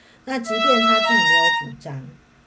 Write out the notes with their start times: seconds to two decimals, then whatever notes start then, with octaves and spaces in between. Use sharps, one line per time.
0.47 E5
1.05 A#5